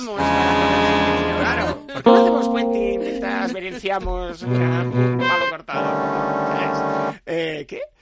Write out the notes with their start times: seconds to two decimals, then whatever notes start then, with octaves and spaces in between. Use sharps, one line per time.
0.18 E2 C#3 F3 G#3 D4
2.06 A#3 C4
4.44 B2
4.93 B2
5.22 C5
5.73 D3 D#3 G3 A3 C#4